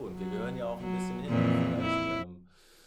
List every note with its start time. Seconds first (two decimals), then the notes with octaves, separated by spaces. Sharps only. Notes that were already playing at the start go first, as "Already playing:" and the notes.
0.14 F#3
0.79 F#3
1.29 F2 A#2 E3
1.82 E4